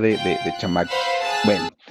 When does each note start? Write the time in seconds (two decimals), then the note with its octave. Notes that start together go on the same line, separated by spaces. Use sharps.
0.11 F4 G5
0.54 F#6
0.87 B4 C5 F5 F#5 B5 E6
1.20 G#4 A5 E6 F#6 A6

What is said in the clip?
de, de chamacos. Bueno,